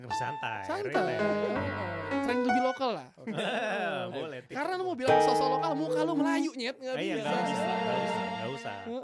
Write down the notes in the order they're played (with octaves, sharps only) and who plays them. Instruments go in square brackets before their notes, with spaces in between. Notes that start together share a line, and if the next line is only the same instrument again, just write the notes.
[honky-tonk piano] A5
F#4
G#3
G1
C#4
B4
F#5
[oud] D#3 [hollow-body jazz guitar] A4 D#5 G5 [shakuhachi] G#5
[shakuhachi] B4
C#4
[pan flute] F#3 [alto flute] A3 [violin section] A#3 F5 A#5 [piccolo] A5